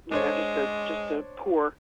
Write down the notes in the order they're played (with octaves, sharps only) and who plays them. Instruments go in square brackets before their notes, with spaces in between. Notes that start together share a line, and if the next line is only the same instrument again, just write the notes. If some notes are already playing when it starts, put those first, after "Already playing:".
[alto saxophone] G#3 [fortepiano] D4 C5 C#5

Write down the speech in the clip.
you know just a just a poor